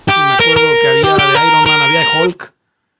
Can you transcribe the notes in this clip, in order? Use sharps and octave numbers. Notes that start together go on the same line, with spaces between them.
G4
A#4
A#4
G4
G4
A#4
A#4